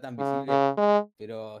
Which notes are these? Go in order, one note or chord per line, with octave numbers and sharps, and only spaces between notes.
C#3
C#3
G#3